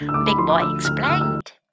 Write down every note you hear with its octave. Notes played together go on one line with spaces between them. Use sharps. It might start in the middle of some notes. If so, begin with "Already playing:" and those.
Already playing: D2 D3
E6
D2 D6
B5
F3 C6
D6
D2 E6
D2 F6
F6
D2 E6
E6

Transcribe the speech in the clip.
Big boy explained.